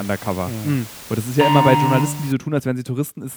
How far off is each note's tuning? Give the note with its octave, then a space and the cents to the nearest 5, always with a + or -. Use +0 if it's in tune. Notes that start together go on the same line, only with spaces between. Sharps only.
D3 +0 A#5 +5